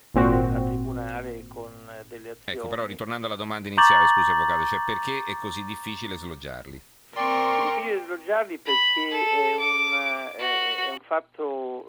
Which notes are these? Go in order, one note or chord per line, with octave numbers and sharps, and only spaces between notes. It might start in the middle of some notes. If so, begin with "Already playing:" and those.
G#1 A#2 C4 F#4
A#5 C#6 D6 G6 A6 F#7
C4 A#4 D5 G5 C6 C#6
B5
A4
D6
F#4